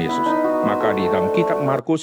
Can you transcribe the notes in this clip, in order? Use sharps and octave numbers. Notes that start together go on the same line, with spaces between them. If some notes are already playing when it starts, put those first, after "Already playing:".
Already playing: B3 B4
E4
D#4
F#4
C5
A4
A3
D4
A3
F#4